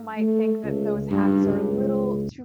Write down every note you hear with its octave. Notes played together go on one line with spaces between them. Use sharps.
A3
C#2
G2
C#2